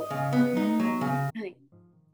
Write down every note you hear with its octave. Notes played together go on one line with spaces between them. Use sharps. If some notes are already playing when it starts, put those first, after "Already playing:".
Already playing: D#5
C#3
B3
D#4
F#3
C#3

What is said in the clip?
はい。